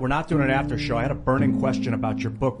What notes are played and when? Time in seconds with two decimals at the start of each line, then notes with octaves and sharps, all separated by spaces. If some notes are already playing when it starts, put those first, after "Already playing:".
0.32 A#1 D3
1.38 A2 G#3 A#3 C4